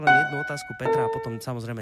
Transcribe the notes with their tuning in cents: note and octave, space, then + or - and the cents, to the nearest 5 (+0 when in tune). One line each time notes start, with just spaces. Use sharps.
F#5 +10
A4 +40